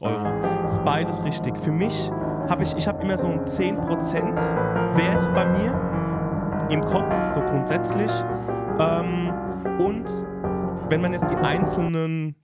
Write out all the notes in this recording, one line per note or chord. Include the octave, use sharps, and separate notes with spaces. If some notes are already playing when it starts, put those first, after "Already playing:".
G#2 D#4
A1 G#4
F3 G4
A1
G#2
F3
G#1
G#2
G#2
G#1 G4
F#4
F3
E4
G#1 D4
D#2 C#4
F1
F1
D#2 D4
C#3 C4
C#3 C#4
F3 D4
A1
E4
A1
F3 A4
A1 A#4
A2 B4
F3 A#4
F2 B4
F#1 B4
F2 C5
F#1
F#1
E3
G#1
G2
G#1
G#1 G#4
G#1 G4
B1 F4
B1
F#4
B1
A#2 F4
A#2 F#4
A#2 F4
C2 F#4
A#2 G4
C2 G#4
C2
C2 F#4
C2 F4
F#2 F#4
F#2 G4
F#1 G4
F#2 G#4
F#2 G#4
F#1 G4
F3
A#2
F3
A#1 F4
F#4
A#1
G4
A#1